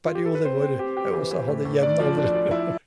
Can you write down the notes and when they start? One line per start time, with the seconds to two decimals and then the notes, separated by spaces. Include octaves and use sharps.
0.06 F4
0.15 G4
0.26 A4
0.35 B4
0.45 C4 C5
0.62 C4
0.79 G4
0.97 G4
1.13 E3
1.31 E3
1.48 A2
1.65 A2
1.82 D4 D5
2.00 F3
2.17 D4
2.34 F3
2.51 E4